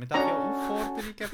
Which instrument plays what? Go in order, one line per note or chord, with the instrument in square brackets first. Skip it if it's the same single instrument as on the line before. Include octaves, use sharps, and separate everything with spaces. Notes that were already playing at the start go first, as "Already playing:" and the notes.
[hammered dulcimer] C#4 F#4 A4 [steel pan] D4 C#5 A#5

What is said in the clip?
Wir dürfen ja Aufforderungen